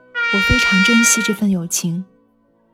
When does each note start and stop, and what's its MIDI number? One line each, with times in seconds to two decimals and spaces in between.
0.17 1.35 70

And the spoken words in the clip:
我非常珍惜这份友情。